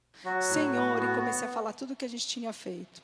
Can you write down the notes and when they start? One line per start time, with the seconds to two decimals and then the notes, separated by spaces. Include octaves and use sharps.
0.25 F#3 F#4
0.50 A2
0.73 A2
0.98 B3 F#4